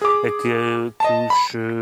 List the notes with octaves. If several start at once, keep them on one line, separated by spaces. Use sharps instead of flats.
G#4 D6
D#5 A5
B5